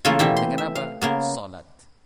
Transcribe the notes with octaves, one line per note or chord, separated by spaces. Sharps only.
C#3 E3 A3 A#3 F4 A4
B2 E3 G4 E5
C6
E5
F5
C#3 A#3 B3